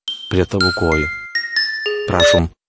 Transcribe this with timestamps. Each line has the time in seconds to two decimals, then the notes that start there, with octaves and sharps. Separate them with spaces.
0.08 G7
0.61 F6
0.92 C7
1.35 A#6
1.56 A6
1.86 G#4
2.20 D5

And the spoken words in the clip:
prie tavo kojų. Prašom